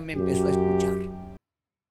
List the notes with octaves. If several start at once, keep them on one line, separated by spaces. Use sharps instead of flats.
F#2 G4